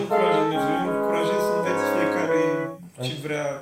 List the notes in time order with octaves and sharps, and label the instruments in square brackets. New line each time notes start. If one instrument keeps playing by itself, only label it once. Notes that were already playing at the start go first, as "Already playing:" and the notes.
[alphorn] G#3 [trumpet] A4 [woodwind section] D#5 F5
[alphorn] G#3 [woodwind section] C#4 [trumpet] G5
[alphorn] G#3 [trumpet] B4
[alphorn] G#2 [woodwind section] C#4 D#4 C#5
[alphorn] E3 [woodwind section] B4 [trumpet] C#5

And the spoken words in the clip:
nu încurajez mersul, eu încurajez să înveți fiecare ce vrea